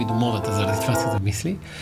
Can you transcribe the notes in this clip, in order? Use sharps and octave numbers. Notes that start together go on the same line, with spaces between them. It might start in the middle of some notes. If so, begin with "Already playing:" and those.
Already playing: A3 C4 A4
F3
E4
A3 A4
C3
A#4
C3
E3 A#4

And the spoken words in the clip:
и до модата, заради това се замисли.